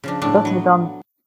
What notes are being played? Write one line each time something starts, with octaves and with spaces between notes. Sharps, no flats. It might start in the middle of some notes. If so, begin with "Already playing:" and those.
C#3 F3 D4
A2 A3 D4
F#3 B3